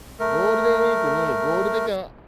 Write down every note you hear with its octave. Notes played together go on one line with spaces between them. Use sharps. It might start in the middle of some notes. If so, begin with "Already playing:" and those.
A3 A#4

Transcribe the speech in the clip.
ゴールデンウィークにゴールデン感